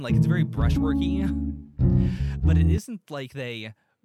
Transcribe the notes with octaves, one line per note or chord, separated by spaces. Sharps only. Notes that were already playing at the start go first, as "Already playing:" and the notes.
A#2 D#3 E3 A3
F#1 D#2 C#3
D2 C#4
F1 B1 F#2 F3
C#2
E2 D3 E3